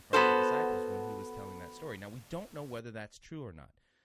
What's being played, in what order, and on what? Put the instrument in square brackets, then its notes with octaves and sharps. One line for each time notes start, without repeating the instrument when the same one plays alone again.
[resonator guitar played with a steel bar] B3 F#4 A4 C5